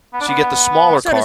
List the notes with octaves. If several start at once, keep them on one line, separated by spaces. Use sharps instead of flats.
B3
D4
B3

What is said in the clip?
so you get the smaller so cart.